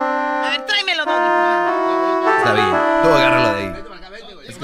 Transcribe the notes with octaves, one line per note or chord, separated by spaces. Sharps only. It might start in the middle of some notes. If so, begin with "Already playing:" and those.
Already playing: C4 D4
D#4 F4
E4 F#4
G4 A4
F#4 G#4
F#4 G#4
D4 E4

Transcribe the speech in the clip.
A ver, tráemelo, Doggy, por favor. No, yo te ayudo. Está bien, tú agárralo de ahí. Vente para acá, vente, güey. Es que